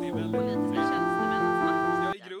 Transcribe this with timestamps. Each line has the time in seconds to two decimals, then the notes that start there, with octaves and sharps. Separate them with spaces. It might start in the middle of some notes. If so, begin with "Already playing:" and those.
Already playing: F3 D4
0.13 A2
0.33 B3
0.55 D4
0.76 E4 G4
0.97 F3
1.19 A3
1.40 F3
1.61 E4
1.84 F3